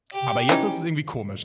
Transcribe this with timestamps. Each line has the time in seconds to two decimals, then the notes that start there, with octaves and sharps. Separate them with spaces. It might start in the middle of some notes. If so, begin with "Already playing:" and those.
0.13 G4
0.49 E3 C#4 D#4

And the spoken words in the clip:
Aber jetzt ist es irgendwie komisch.